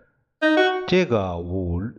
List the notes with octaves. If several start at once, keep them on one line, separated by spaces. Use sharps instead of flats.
D#4
F#4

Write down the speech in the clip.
这个五